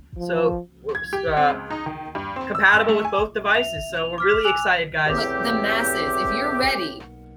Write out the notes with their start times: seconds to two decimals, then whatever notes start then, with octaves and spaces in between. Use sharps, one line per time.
0.17 F3
0.95 G#6
1.13 G4
1.37 C4
1.51 C#2
1.70 D#4
1.86 D#3
2.15 G2
2.36 C4
2.55 E6
2.73 A1
2.89 A3
3.05 G#5
3.55 E5 F7
3.97 F7
4.18 D6 F6 B6
4.44 G#5 D6 E6 F#6 F7
5.06 E2 A2 C4 G4